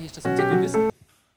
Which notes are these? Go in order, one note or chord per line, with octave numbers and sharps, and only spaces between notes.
B2 F#3 C#4 F#4
G4
F#3 F#4
A3 A4